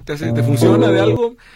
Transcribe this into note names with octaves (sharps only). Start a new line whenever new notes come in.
A#2
A#3 E4 G#4 B4
A#2